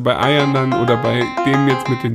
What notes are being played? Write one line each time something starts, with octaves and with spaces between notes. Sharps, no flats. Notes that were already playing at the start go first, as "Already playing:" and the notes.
G#4
C4
C4
F4
G#4
C4
C4
F4
G#4
C4
C4